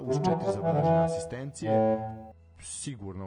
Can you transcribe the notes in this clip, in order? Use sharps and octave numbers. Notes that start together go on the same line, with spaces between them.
C3
D3
F#3
E3
G3
E3
D3
E3
A2